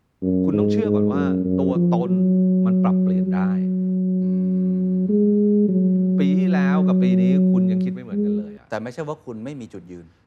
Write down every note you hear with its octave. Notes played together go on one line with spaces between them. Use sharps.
F#2
G#2
G#2
F#2
F#2
F3
F#3
F#3
G#3
F#3
G#3